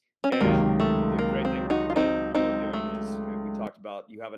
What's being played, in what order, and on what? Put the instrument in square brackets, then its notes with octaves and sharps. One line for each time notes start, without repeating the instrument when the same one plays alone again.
[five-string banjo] C#4
C4
[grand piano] C#2 C3 D#3 F#3 [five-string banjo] A#3
[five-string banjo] A3
A#3
C4
D#4 F#4
F4
C4 D#4
C4 D#4
A3